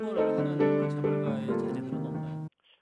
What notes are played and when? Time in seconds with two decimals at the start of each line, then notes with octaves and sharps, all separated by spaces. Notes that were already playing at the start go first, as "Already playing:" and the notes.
Already playing: A3
0.16 C4 D#4 A4
0.38 D3
0.59 G3 D4 A4
0.82 D3
1.04 G3 D4 A4
1.25 A2
1.48 G3 A#3 F4 A4
1.69 C3
1.92 D#3 A#3
2.14 D#3